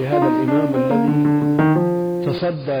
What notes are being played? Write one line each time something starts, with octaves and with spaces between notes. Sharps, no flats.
F4
D#4
D4
C4
A#3
D3
D3
D3
D#3
F3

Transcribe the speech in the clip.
هذا الإمام الذي تصدى